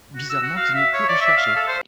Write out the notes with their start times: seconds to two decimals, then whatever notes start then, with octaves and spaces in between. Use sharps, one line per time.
0.15 F#4
0.30 E6
0.43 F#4
0.57 F5
0.75 E5
0.93 C#5
1.08 D5
1.22 E5
1.37 F5
1.56 A4
1.68 C5